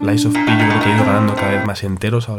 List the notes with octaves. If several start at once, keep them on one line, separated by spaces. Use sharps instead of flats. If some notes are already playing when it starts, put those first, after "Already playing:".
Already playing: D4
A#2
A2
A#2
A2
A#2
C4
A2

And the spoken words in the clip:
Lies of P yo creo que ha ido ganando cada vez más enteros a lo